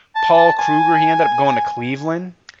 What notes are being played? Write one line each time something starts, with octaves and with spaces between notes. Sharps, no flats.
A5
A5
G#5